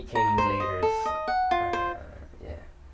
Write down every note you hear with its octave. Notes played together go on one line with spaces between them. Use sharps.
A#5
C5
D#5
A4
D#5
F#5
F4
C5